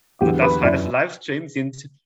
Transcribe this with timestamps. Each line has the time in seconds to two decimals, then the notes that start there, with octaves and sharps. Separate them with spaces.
0.21 E2 D3 F#3 G4
0.42 B4
0.63 F#2 E3 D5